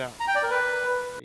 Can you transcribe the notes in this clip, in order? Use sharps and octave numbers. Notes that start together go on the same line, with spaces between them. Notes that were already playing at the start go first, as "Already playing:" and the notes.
A#5
G5
D5
A#4
B4